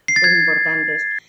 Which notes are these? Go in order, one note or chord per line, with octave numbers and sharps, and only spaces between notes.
C7
A6
G#6